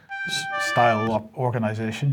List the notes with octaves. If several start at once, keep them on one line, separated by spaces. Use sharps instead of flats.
G5
D5